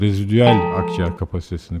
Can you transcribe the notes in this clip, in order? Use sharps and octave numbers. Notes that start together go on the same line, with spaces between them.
F3 G#3 A4 G5 A5 A#5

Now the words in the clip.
rezidüel akciğer kapasitesini